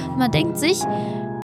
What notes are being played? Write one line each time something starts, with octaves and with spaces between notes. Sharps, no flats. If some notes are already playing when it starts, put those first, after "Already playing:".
Already playing: F2 C3 D#3
G2 F3 G#3
C2 A#2 F3 G#3 G#5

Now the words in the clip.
Man denkt sich,